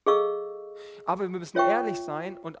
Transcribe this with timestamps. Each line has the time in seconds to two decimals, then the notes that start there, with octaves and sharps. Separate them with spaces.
0.06 G#4 A4 D#5 F5 C#6 E6
1.55 F4 C#5 E5 G5 C#6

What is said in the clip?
Aber wir müssen ehrlich sein und